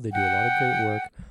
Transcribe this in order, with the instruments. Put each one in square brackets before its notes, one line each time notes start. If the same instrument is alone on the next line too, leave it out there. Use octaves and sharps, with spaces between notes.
[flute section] F#5 G5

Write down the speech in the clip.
They do a lot of great work.